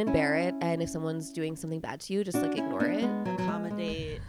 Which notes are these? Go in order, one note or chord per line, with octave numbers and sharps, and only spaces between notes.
C#4 E4
D4 F#4
C#4 E4
B3 D4
G#3 B3
F#3
F#3
G#3
G#3